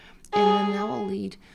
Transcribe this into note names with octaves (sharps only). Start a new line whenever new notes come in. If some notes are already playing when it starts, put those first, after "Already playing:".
G#4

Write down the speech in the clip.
And then that will lead